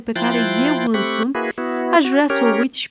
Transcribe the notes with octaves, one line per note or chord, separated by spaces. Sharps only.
F3 E4 G5 C6 F#6 A6
A3 C4 G4 B5 C#6 F#6
A#3 E4 F#4 G#4 B4
B3 E4 F#4
F#4
C#4 G4 A#4 C#5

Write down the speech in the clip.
pe care eu însumi aș vrea să o uit și